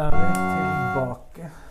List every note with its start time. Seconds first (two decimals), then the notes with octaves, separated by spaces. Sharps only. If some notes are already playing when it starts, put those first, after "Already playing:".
0.12 F#2 F#4 F5